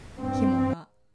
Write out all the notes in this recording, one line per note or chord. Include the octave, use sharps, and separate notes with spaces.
G2 C4